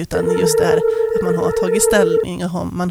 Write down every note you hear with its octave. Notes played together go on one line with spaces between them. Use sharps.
A4 A#4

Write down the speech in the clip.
utan just det här att man har tagit ställning och man